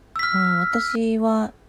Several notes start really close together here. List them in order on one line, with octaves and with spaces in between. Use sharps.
E6 B6 F6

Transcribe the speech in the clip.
うん、私は、